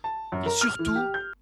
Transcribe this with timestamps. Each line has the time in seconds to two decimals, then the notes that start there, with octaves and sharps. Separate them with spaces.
0.04 A5
0.32 F#2
0.46 A#4
0.61 F6
0.79 E3
0.95 G4
1.14 G6